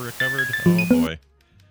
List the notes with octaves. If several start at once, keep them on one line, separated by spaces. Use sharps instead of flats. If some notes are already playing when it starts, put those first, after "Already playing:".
A6
G#6
A6
F3
D#7
B3